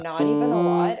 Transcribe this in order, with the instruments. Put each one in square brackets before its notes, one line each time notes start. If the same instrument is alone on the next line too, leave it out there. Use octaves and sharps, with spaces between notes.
[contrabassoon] D3
F3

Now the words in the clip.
not even a lot.